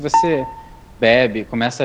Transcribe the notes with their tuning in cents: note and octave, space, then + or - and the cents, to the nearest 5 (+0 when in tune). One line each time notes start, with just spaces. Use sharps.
A5 +45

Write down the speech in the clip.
você bebe, começa